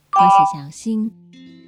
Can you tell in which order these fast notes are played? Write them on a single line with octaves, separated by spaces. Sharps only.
D6 G5 B5